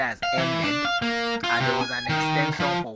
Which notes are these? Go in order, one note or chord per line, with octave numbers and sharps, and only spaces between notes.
F5
E3
D4
F5
A#3
F4
C3
G#5
D#3
F3